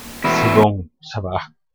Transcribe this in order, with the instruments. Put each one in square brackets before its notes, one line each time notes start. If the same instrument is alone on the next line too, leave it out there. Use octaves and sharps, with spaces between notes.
[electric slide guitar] E2 B2 A3 E4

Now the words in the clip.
c'est bon, ça va,